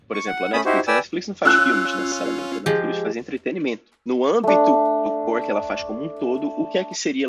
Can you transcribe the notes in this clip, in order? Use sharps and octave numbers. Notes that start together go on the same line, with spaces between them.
C#6
F#5
A3 C#4 B5 D#6
D#4 E4 F#4 G4 C5
B4 D5 G5 G#5 E6
C#4 F4 E6 F#6
F3 G#3 G4
A3 D4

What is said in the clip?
Por exemplo, a Netflix. A Netflix não faz filmes necessariamente, a Netflix faz entretenimento. No âmbito do core que ela faz como um todo, o que é que seria